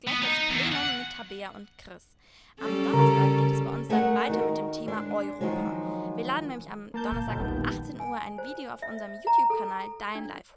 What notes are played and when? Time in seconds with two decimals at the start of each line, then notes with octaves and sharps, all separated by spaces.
0.07 B3
0.22 D#4
0.50 E2
0.72 F#5
2.60 G3 C#4 A4
2.94 C#3 A#4 A#5
3.89 A3 G#4 A#4 D5 F#5
4.29 D#3 F#4 A#4
4.88 G#3 D4
5.41 D#3 F3 F#3 G#3
6.94 A#3 A5 G6
7.12 A#2
7.28 G1 D#2
7.40 A#1 D#3 G3 B3
8.00 G#5
8.38 C5
8.82 E5
9.27 A#5
9.50 A4
10.15 D4